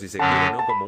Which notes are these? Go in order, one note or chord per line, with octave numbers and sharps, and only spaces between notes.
F#2 D3 F#3 C#4 F#5 A5
A5
B5